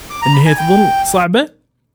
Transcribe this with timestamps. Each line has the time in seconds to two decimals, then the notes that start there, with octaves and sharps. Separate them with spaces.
0.10 D6
0.22 A#5
0.34 B5
0.46 G#5
0.58 G5